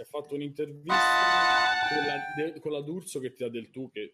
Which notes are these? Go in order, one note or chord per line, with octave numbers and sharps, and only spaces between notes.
F4 D#5 F#5 A5 B5
G5